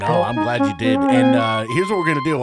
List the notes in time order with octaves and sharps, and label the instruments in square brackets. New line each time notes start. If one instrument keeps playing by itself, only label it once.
[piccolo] A#5
[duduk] D#3
[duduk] F3 [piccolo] G#5
[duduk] D#4
C#4
C4
C#4
[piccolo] G#5
[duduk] C4 [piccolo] F#5
[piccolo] G#5
C#6
C6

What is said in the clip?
No, I'm glad you did. And uh, here's what we're going to do